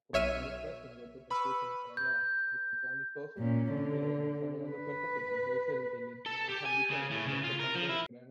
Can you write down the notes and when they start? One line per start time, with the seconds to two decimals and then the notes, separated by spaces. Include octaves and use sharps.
0.13 B1 C#5 E5 F6 D#7
1.30 B4 B5 C#6 E6 F6
1.97 G6
3.38 A#2 C#4
3.72 D3
4.69 B4
6.26 A4
6.49 G4
6.66 G#5
6.90 C#3
7.11 A2
7.28 C#3
7.44 F4
7.60 A#4
7.76 F3
7.89 E4